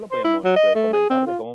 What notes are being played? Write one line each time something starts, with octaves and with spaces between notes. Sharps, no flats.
C5
E4
F#3
D#5
A3
G#4
C4
F4